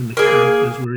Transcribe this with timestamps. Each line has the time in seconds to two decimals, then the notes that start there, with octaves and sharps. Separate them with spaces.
0.17 A#3 G#4